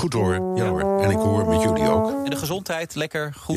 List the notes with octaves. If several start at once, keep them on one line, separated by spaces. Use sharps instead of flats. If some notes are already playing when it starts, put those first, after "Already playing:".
F#3
G3
A3
A3
A3
C#4